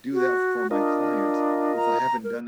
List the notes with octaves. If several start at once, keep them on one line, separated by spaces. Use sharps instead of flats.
F#4
D4 F4 A#4 D#5
A#5
A#4